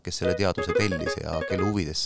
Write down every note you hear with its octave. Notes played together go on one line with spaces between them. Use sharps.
B4 D#5
G#4 C#5
G#4
B4
G#4
C#5
D#5
G#4 C#5
D#5
C#5
B4 D#5
G#4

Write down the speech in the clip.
kes selle teaduse tellis ja kelle huvides